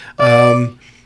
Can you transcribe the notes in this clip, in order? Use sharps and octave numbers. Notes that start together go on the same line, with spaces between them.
D5